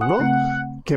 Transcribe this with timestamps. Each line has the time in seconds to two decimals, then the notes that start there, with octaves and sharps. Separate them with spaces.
0.01 F#5 G#5 D#6
0.19 C#3 A3 C4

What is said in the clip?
no. ¿Qué